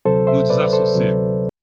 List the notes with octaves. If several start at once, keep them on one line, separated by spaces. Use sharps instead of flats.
D2 C3 F#3 A4 C5
C5 E5
B4 D5
A4 C5
D2 C3 F#3